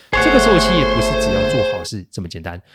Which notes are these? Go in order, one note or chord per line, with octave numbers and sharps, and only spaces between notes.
G1 A3 G#4 C5 C#5 F#5